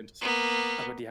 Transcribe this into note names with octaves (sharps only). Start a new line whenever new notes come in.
A#3 B3